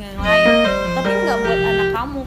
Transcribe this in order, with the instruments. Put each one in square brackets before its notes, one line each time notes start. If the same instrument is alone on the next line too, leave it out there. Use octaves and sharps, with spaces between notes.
[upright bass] G3
[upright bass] F3 [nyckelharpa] D#5
[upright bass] A#3
[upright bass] G3 [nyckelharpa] C5
[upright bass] F3
[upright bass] G3 [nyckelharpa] A#4
[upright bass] F3 [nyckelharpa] G4